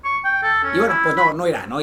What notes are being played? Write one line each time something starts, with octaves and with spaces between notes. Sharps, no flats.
C#6
G5
A4
C#4
E4
B5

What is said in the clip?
Y bueno, pues no, no irá, ¿no?